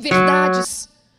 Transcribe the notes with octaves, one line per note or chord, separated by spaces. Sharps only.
F#3